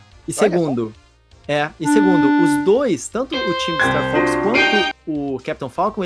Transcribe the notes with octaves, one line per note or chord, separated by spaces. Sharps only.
D4
C5
C2 G5 G#6
D4 F4 F#4
D#4 G4 G5 C7 D7 D#7